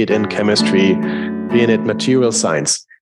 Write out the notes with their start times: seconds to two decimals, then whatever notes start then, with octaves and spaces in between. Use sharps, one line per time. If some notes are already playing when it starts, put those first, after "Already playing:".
0.10 F#2
0.57 E3 A3 D4
1.03 F#2
1.49 E3 A3 D4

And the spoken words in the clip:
it in chemistry, be it material science.